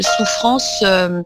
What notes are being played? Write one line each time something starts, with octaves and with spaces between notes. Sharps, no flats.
D#5 F5 F6